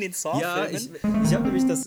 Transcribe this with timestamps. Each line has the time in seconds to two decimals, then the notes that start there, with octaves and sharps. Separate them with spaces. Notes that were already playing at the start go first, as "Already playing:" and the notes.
1.04 G#3
1.14 A3
1.24 D#3
1.35 A#3
1.45 C4